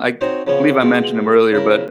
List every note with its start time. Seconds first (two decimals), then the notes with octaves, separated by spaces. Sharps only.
0.21 C4 D#4 F#4 C5 C#5
0.47 C#3 F3 B3 C#4 C#5
0.81 B2 G#3 F4
1.53 C#3 E4 A#4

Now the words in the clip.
I believe I mentioned him earlier, but